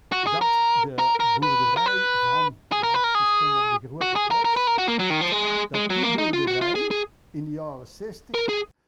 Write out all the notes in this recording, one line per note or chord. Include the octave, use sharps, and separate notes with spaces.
F#4
G#4
A#4
A#4
A#4
B4
A#4
B4
G#4
A#4
B4
A#4
G#4
F#4
G#4
A#4
A#4
B4
A#4
F#4
A#3
F#3
D#3
F3
G#3
G#3
F#3
A#3
D#4
F4
F#4
F4
G#4
G#4
A#4
G#4